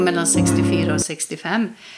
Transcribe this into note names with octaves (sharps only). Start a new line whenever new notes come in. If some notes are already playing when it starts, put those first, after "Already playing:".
Already playing: G#3 C#4 A#4
G#2 F3 C#4